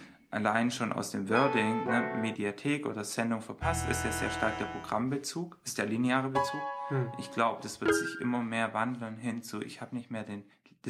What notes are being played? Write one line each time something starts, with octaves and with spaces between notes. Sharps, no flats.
A4 B4 G#5
A3 F#4 B4 C5
E1 E3 D#4 F#5
C#5 G#5 B5
E4 G#4 F6 G6